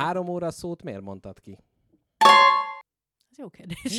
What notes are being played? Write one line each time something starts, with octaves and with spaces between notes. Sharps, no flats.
C#5 A5 C6